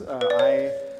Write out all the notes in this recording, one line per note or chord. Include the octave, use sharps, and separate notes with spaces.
B4
D5
C#5